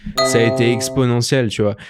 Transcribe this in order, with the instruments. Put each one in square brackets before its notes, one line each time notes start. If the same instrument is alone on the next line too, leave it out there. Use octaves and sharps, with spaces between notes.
[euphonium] C3 [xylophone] E5 D#6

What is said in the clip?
ça a été exponentiel, tu vois.